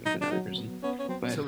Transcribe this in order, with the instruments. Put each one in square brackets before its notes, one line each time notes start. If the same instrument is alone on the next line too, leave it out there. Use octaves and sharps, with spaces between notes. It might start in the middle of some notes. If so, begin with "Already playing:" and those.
[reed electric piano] F#3 [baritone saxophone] D#4
[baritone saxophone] D4
[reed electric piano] F#3 [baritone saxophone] D#4
[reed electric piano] B3
[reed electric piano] B3 [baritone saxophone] C#4
[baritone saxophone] C#4
[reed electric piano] F#3 [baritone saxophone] C4
[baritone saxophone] C#4